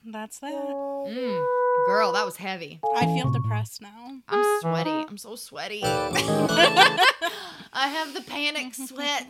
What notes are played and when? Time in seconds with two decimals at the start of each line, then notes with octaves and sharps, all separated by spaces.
0.48 C#4
1.16 B4
2.83 A4 F5 G#5
3.01 E3 C#4
3.24 A2 C3 C#6
3.44 A2
4.32 G#4
4.64 E3
4.85 D#4
5.83 D#2 A4 B4 D5 G5 D6
6.11 A1 C#4 D6
6.28 D#3 G#3
6.49 E3 A3 D4 F#6
6.66 C#3 A5